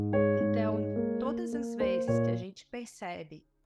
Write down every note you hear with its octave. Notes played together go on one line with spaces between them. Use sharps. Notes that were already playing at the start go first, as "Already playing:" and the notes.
Already playing: G#2
G#3 C#5
G#2
G#3
A#3
A#3
A#3
A#3 C5
A#2 C#5